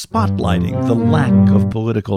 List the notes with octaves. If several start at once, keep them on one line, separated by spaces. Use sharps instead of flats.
G2 G3
F2 F3
C3 C4
G1 G2 A#2 A#3
G2 G3